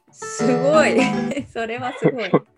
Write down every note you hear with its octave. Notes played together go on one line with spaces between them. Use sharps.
A4
D3 E3 E4 G#4
A2 A#3 E4 G#5 D6
D#3 G#3 F#5 G5
A#3 G4 B4